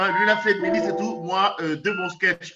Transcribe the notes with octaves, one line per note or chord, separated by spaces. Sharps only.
A#5 F#6 C7
E4 F4 D5 E5
B4 G5
F6 E7 F7